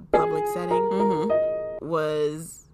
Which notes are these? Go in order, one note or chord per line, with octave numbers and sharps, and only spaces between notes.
G#4
A#4
A#4
D#5